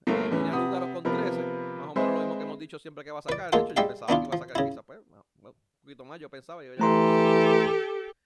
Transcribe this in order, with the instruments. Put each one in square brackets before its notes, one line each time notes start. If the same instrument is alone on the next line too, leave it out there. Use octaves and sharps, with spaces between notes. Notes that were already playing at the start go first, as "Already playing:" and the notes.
[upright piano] G1 A3 A#3 F5
E2 A2 E3 B3 C#4
C3 B4 F#5 D#6
C3 F3 B3 C4 A#4 B4
G#3 C4 G#4 B4 C5 E5
[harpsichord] B4 D5
G#3 A#3 F4 A4 F#5
G3 G#3 G4 E5 F5
B3 D4 E4 F4
F3
C#3 E4
[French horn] E3 [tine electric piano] A3 A#5 C6 [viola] G4 A4